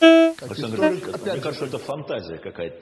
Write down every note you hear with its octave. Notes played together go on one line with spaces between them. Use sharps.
E4
D#4